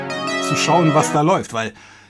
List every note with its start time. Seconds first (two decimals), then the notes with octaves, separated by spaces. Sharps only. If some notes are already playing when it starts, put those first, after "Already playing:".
Already playing: C#3 F#3 C#4
0.10 D#5
0.27 E5
0.98 E3 B3 D#4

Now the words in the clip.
zu schauen, was da läuft, weil